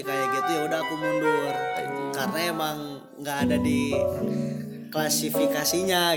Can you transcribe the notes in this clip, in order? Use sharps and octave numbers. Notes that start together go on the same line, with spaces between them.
G4
F#5
C4
B5
C5
A#4
F#5
C#3
A3
C4
B1 F2 A2 F#3 B3 B5
F2 F#4 C#5 D5 E5
D3 G#3 A#3
D#3 A#3 D4
C4 C#4 A#4 C#5 E5 G5
G1 E5